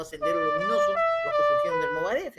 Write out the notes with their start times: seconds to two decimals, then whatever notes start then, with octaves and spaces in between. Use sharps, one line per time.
0.22 D5
0.59 D5
0.95 E5
1.31 D5
1.68 B4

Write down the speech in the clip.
a Sendero Luminoso, los que surgieron del Movadef.